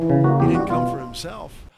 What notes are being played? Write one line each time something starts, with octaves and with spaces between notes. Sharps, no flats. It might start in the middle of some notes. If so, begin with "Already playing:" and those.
Already playing: E3
C#3
A#3 F#4
E2 G4
G3 F#4
B2 F4